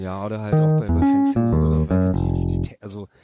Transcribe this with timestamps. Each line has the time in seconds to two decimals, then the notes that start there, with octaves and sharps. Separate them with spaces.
0.52 D#3
0.89 E2
1.02 C#4
1.36 A#2
1.53 D#2
1.91 F#2
2.14 F1